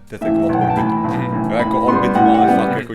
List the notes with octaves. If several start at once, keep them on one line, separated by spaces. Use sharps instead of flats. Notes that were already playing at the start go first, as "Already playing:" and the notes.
A2 E3 E5
B1
F#5
G5
A5
A2 E3 B5
B1 B5
A2 E3
A2 B5
G3 B3 C6
A2 F#5
F#5
G3
B3